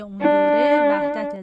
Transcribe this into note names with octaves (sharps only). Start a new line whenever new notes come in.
D4